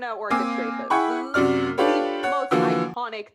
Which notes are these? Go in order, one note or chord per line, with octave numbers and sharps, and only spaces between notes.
A#3 C4 F5 G#5 D6
E4 G#4 F#5 G5 B5 C#6
F#2 C3 F#4 D5 F6
D4 F4 G4 A4 B4 C#5
C#5 F#5
D3 E3 F3 A#3 F#4